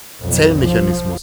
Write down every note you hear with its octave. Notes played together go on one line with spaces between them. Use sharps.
B1 F2
F3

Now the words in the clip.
Zellmechanismus,